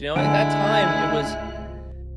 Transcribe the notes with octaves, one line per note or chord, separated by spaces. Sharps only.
D2 D3 G#3 E4 F#5 G#5 F#6 D7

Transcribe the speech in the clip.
You know, at that time, it was